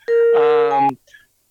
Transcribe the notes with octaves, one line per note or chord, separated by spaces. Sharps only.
A#4
G#5